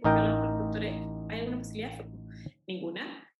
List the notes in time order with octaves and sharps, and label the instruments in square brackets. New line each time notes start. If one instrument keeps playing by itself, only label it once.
[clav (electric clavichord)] A1 D#4 A#4 G5